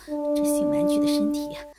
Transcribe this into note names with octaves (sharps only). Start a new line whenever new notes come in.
D4